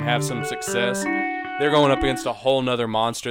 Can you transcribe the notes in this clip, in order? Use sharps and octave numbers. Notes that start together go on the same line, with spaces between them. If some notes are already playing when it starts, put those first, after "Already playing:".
Already playing: D3
G4
F#4
A4
G3 G4
D4
E4 F#4
F#4
D4
F#4
E4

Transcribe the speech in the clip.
have some success, they're going up against a whole nother monster.